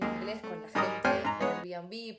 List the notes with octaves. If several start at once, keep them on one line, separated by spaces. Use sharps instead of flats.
D#2 G#3 A#3
A3
G#2 G3 G#3 A#4 D#5 D#6
F2 A2 C5 G5 G#5 F6
G#2 A#5
G#3 B3 D#4 C#5 F#5